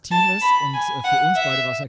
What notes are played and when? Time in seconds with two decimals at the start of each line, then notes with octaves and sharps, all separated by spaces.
0.11 A5
0.42 B5
0.74 G#5
1.04 F#5
1.36 E5